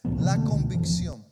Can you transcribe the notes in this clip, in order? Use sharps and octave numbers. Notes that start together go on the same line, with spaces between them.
C2 A2 F3 B3
C3 E3 A#3
D3 A3
C2 B2
F#2 E3 F3
D#1